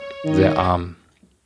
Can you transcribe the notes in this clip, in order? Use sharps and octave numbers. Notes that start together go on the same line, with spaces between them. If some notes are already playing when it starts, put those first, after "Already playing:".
Already playing: C#5
D#3 D#5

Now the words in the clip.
sehr arm,